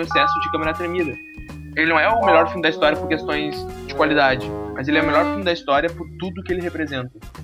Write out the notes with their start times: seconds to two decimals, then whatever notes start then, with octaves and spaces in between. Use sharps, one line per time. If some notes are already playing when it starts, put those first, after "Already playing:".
0.11 G#5 D6 F#6
1.01 D#7
1.84 F#6
2.20 D5 G5 A5 B5 C#6
2.65 F#3
3.19 F#4
3.86 C#3
4.24 G#2
4.89 D4